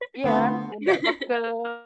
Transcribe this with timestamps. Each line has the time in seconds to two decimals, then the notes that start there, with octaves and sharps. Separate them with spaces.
0.24 D3 A3 B3 C4 F4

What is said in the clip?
iya kan pundak pegel